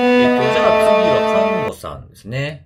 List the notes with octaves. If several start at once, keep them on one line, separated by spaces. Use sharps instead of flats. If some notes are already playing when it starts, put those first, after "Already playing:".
Already playing: B3
D#5
A3
D#5
E5
D#5
E5
D#5
E5